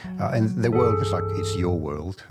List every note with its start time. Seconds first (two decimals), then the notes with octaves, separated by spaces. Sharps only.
0.04 F#3
0.73 G2 E3 G#4 A4